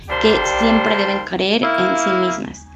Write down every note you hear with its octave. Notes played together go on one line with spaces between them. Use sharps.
D#2 G3 D4 G4 C5
A#3 E4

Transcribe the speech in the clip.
que siempre deben creer en sí mismas.